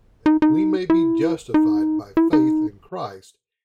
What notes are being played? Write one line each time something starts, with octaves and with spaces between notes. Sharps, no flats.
D#4
D#4
E4
D#4
E4
D#4